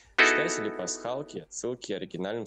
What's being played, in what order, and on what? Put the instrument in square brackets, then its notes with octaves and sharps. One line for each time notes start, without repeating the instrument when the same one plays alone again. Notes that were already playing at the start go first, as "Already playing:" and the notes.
[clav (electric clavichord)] B3 D#4 E4 F#4 G#4 A4